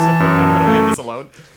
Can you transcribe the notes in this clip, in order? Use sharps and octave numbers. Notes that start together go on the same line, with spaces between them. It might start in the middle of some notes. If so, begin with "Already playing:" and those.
Already playing: E3 A5
F#2
A3